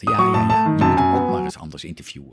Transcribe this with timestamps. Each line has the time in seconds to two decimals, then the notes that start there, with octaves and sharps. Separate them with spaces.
0.07 D#6
0.18 F#3 C#6
0.34 A2 A5
0.50 A3 A5
0.66 D#3
0.81 F#2 A5
0.97 F#2 G#5
1.13 B3
1.28 F#3